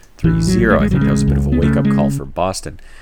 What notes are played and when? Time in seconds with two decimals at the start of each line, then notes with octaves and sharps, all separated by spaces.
0.24 A1 E3
0.47 F#3
0.58 A1
0.70 A3
0.80 G#3
0.91 C#3 F#3
1.01 G#3
1.28 C#2
1.52 B3
1.62 C#3 A3
1.85 G#3